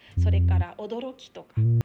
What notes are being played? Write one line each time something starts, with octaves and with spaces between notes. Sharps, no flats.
F2
A2
A#2